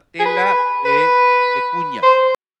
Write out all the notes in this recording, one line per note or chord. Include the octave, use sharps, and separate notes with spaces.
G#4
B4
B4
C5